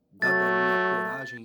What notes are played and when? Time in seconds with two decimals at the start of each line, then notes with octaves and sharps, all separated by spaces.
0.22 F#3 A3 A6